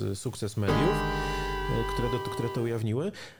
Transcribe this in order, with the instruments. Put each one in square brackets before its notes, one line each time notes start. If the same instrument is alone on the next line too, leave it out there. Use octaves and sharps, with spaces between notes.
[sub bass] F#1 [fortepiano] D3 D#3 G#3 [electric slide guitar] G4 [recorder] B5